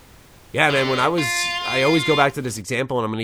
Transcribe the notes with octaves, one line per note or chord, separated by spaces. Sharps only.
D3
F4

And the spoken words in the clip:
yeah, man, when I was, I always go back to this example and I'm going